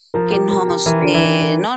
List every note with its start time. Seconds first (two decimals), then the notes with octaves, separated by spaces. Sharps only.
0.14 F3 A#4
0.32 G4
0.51 A#4
0.68 G4
0.86 E3 A#4
1.01 D3 D4
1.14 E3
1.22 A#4
1.41 A#4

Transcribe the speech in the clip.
que nos, eh, ¿no?